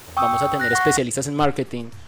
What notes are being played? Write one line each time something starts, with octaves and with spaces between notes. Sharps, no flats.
G5 C#6 D#6 E6
F#6 A#6
F#5 C#6